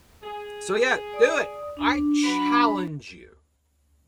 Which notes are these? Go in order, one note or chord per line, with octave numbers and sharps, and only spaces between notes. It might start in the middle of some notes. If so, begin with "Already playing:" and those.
G#4
D5 D#6
D4
F#3 B5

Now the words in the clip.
So, yeah, do it. I challenge you.